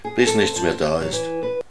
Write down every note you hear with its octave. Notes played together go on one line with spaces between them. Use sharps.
G#4
A4
C4
F3
C4
F#3
E3
B4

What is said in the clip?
bis nichts mehr da ist.